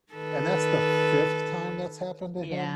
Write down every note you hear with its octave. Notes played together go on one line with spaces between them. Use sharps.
D#3 A4 B4